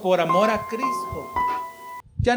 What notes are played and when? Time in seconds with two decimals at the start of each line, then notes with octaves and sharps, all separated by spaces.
0.29 C6
0.83 C6
1.36 B5